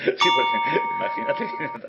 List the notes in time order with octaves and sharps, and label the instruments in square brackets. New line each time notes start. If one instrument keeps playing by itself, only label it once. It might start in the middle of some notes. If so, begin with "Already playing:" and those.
[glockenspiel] A#5 D6 C#7